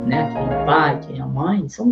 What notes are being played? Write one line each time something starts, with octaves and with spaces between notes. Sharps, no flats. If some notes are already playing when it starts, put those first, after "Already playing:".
Already playing: A#2 A#3 C#4
F5 A#5
D#3 G#3 C#4 D#5 G#5
C#5 F5
A#4 D#5